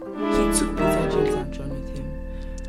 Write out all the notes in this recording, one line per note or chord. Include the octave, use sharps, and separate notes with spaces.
G#3 D4 E4 G#4
D#3 G3 E5
F#4 G#4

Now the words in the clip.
he took Peter, James, and John with him